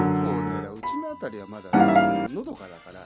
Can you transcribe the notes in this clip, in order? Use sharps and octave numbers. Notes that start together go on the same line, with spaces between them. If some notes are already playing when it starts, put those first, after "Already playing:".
Already playing: F#2 D3 F#3
B5
G#2 E3 G3 A#3 C#4 F#5
F5
E5
F5